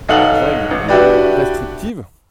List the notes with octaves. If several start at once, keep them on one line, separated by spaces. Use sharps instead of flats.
B1 D#4 A4 F5 F#5 F#7
A1
D4 E4 F#4 G4 B4 D5